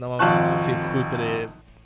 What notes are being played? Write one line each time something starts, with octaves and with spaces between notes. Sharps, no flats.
G#1 F2 F4 A5 C#6 F#6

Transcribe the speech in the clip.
när man typ skjuter i